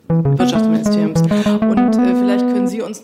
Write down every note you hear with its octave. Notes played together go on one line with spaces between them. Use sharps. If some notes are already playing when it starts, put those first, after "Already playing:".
E3
C#3
B3
A3
G#3
E3
G#3
G#3
A3
B3
A3
B3